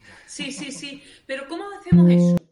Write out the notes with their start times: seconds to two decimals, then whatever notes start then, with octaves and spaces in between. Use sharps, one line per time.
1.92 F3